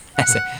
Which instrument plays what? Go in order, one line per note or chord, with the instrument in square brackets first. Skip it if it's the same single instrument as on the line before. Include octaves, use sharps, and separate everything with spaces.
[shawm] F#5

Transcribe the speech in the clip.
I said.